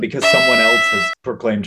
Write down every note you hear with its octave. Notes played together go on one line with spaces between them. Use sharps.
E5